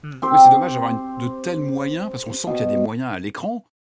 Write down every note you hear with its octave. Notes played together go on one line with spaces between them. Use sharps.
C4 G4 C5
B2